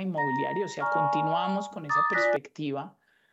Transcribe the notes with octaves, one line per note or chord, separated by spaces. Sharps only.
A#5 A#6
D5 G#5 A#5 C#6 F6
A#5 D6 D#6 A6
F4 D5 G#5 F#6 A#6 B6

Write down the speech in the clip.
inmobiliaria, o sea, continuamos con esa perspectiva